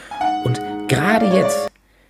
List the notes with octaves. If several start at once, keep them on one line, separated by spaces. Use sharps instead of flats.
G#5
G#2 F#5
G#3
G#2
G#3
A2 F5
D5
G#3 C#5
D5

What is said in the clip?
Und gerade jetzt,